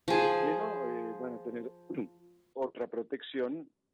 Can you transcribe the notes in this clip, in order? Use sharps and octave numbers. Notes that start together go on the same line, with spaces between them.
F3 G#4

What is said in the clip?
pero eh, van a tener otra protección